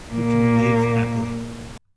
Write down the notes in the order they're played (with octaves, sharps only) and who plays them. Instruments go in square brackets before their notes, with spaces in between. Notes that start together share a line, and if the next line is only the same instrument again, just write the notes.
[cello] A#2 A#3